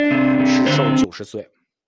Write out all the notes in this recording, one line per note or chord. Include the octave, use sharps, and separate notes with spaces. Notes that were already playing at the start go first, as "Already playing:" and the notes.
Already playing: D4
C3
C3
D3 C4